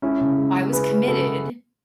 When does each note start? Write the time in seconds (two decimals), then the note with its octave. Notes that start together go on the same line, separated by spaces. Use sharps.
0.02 G#3 C#4 E4
0.21 C#3
0.38 G#3
0.55 G#3
0.73 G#3 G#4 B4
0.91 G#3
1.08 C#3 F#4 A4
1.26 C#3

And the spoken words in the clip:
i was committed